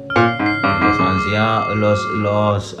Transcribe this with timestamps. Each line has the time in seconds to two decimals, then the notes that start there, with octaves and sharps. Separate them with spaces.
0.10 F6
0.16 A#2
0.28 C7
0.40 G#2
0.46 C7
0.63 G2 D6
0.81 G#2 D6
0.99 F#2 D6
1.18 D6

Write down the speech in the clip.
Y los, ancianos, los,